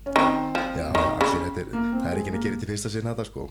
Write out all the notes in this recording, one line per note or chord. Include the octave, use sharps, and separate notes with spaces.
C#4
D#3 C4
F3
D#3
C#3
A#3
C4
G#3
A#3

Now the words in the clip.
Já, já, allir, þetta er, það er ekki að gera þetta í fyrsta sinna þetta sko.